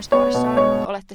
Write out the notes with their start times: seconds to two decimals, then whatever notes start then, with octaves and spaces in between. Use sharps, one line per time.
0.12 B3 C#5
0.34 B2
0.56 G#3 C#5